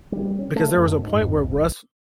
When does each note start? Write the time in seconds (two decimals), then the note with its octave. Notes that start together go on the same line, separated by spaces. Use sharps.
0.12 G3
0.39 C#4
0.56 A3
0.77 F#2
1.03 G#2
1.21 F2
1.34 C2
1.53 G1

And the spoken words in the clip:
because there was a point where Russ,